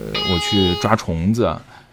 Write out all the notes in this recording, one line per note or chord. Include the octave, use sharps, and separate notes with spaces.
G#4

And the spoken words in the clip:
我去抓虫子，